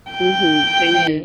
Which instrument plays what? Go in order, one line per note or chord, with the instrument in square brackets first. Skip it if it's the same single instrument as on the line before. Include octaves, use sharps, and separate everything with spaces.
[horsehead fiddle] G5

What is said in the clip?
Uhum, entendi.